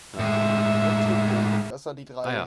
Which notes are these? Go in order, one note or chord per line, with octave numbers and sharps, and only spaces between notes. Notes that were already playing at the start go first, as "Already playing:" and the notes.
A2 G#3 E5